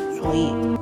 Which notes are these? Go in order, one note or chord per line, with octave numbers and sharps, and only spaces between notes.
A#3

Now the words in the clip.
所以，